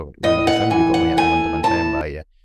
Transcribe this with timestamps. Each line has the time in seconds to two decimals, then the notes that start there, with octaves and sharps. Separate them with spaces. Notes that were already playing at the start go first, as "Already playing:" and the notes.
0.23 A2 D#5
0.47 F#5
0.70 E3 G#5
0.94 F#5
1.17 A3 G#5
1.63 A2 A5